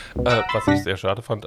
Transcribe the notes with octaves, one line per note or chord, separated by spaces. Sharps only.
C#2 B2
F#5 A#5 E6 F#6 A#6 D7
B5 C6 E6 A6
C2 G2 D4 F#5 A#6 B6